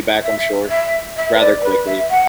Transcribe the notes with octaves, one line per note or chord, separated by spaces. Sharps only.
E5
E5
E5
B4
D5
B4
E5
F#5